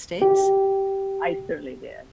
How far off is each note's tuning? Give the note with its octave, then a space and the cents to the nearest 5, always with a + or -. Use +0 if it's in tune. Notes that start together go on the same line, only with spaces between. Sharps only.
G4 -10